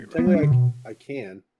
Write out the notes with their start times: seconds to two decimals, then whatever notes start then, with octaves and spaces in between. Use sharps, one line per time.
0.19 B3
0.27 G3
0.35 D4
0.43 D3
0.51 B2